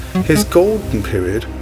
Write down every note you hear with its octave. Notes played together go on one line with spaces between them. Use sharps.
F#3
G#3